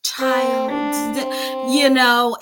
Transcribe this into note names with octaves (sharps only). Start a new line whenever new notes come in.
C4
D4
C4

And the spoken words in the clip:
child, you know,